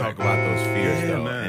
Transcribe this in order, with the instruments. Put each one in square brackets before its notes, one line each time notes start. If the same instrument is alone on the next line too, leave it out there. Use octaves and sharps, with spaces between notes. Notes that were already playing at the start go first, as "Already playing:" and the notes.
[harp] A2 [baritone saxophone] C3 [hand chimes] F#4 F5 [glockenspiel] E6 C7 C#7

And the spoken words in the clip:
talk about those fears Yeah, though man.